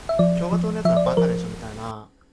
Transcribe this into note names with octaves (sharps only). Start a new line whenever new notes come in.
E5
F3 D5
F3
F3 E5
D5
C5
F3 A#4